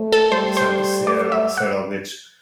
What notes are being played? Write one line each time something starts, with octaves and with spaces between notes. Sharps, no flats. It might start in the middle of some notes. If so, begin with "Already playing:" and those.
Already playing: A3
A4
G3 C5
C5
A3 D5
E5
F#5